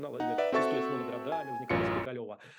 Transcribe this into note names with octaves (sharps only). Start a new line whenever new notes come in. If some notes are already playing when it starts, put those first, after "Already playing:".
D#4 F#5
B4 D5 E5
C4 F#4 A4 E5 C#6 A6
G#5
A1 F#2 F4 C#7